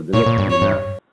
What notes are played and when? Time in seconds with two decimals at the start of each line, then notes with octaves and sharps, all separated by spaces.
0.13 A#2 C#5
0.26 A#2
0.38 G2
0.50 C#5
0.62 G2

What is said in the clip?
della Cina